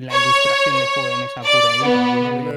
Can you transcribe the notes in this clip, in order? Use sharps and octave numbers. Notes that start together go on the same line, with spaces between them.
C#5
C#5
D5
B3